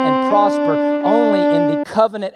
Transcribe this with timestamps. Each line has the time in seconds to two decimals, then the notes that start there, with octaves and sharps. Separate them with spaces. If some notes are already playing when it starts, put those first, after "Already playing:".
Already playing: C4
0.30 D4
1.03 D4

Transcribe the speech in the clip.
and prosper only in the covenant